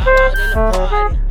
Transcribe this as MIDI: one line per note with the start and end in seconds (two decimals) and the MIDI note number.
0.06 0.27 72
0.34 0.53 91
0.54 0.70 57
0.70 0.85 54
0.91 1.07 68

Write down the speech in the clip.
I walked in the party.